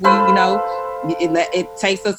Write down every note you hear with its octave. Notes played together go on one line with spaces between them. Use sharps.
A4 B4 C5 F5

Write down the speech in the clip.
we, you know, it, it takes us